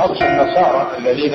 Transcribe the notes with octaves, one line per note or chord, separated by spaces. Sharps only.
E4 F4 F5 F#5 A#6 D7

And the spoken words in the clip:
فضح النصارى الذين